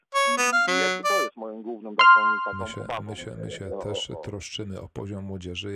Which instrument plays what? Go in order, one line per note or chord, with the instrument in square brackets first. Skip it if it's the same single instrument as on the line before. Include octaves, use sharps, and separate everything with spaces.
[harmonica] C#5
B3
F5
F#3
D5
[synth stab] C6 F6